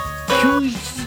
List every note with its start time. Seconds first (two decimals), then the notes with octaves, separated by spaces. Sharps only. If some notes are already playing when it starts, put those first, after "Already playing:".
Already playing: C#5 D#5
0.30 C4 D#4 G#4 B4 C#5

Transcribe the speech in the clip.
休日